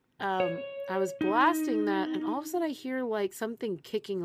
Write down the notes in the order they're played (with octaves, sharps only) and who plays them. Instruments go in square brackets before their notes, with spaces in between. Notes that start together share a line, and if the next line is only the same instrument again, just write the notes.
[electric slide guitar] C#5
D#4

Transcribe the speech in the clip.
um I was blasting that and all of a sudden I hear like something kicking